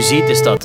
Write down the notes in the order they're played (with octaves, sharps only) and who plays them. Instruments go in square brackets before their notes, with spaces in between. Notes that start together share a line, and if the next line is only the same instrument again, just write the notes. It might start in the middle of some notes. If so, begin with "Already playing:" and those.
Already playing: [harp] A2 C3 [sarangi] A4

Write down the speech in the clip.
ziet is dat